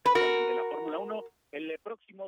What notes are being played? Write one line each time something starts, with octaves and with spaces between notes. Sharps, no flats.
B4
F#4 A#4